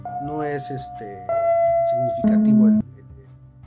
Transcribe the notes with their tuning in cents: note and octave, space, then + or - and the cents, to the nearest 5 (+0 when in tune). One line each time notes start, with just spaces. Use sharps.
F5 +45
E5 +40
A3 -45